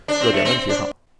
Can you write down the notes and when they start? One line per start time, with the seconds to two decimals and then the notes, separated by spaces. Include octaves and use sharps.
0.08 D4
0.21 C4
0.33 A3
0.45 C4
0.69 D4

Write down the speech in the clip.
热点问题上，